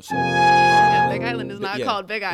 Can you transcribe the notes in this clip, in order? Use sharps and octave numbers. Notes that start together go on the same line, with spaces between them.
F2 C3 F3 A#3 G#5